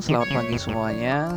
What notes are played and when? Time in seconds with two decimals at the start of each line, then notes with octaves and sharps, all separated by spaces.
0.09 D#3
0.20 C#5
0.30 C#3
0.52 B2 C#5
0.69 G#2